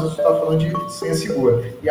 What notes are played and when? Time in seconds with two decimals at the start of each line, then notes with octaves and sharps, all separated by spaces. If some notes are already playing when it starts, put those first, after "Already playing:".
0.18 D5
0.75 C#6
1.02 G4
1.30 B4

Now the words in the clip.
nós vamos estar falando de senha segura. E